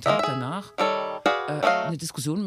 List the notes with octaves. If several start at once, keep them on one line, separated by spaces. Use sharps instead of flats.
G#3 A#3 D#5 E5
G#4 E5
D#3 G3 A4 C#5
F#4 G#4 B4 D5 F5
F#3 A3 E4 D#5 F5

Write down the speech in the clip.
Tag danach äh, eine Diskussion